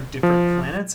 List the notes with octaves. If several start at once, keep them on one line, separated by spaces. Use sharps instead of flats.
F3